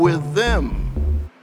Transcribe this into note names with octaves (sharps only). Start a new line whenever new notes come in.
D3
A#1
F1
D2